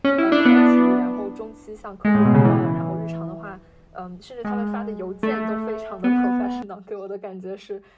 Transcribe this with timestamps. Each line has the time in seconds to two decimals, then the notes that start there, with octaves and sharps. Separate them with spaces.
0.04 C#4
0.18 E4
0.32 D4
0.45 B3
2.05 G#3
2.15 A2
2.25 B2
2.35 C#3
2.44 E3
4.45 G#3
5.23 A3
6.04 B3